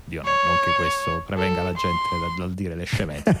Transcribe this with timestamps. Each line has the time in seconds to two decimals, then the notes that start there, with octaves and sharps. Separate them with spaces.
0.25 C#5
1.37 A4
1.77 C6